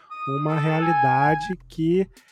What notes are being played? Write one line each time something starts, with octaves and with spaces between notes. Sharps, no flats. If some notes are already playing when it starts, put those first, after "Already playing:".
D#6
A4
G#5